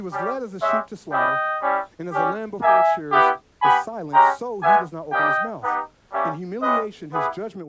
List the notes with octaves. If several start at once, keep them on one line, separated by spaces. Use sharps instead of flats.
G3 C#4 G4
G#3 C#4 G4 C#5 E5
G3 C#4 E4 G4 D#5 G5
G3 C#4 E4
G3 C#4 G4
A#3 D#4 G4 E5 G#5
B3 E4 G4
B3 G4 G#5 B5
G#3 C#4 G4 G5 A#5
G#3 B3 G4 E5 G#5
G3 A#3 C#4 G4 D#5 G5
B3 D#4 G4
G3 A#3 C#4 G4 C#5 E5
G#3 C#4 E4 G4 B4 D#5
B3 E4 G4 G#4 B4